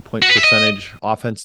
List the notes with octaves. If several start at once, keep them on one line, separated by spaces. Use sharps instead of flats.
F#4
B4
E5
D#5